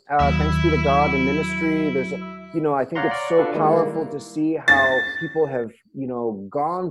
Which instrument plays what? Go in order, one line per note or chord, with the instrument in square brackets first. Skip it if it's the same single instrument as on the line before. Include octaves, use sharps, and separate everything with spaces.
[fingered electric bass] D#2 [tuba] F#3 [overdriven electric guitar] E4 E5
[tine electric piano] C#5 D5 F5 F#5 A#5 C6
D5 C#6
D4 F4 F#4 A4 B4
D#3 G3 G#3 A#3 E4
A#3
[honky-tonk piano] A6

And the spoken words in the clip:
Uh, thanks be to God in ministry. There's a, you know, I think it's so powerful to see how people have, you know, gone